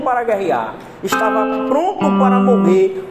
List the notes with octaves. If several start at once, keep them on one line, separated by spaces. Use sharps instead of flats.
C4 A4 G#5 D#6 G6
G3